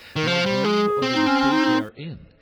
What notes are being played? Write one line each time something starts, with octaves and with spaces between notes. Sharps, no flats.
D#3 A#4
F3 C5
G3
G#3 G#4
C4
D#4
C#4
C#4
D#4
D#4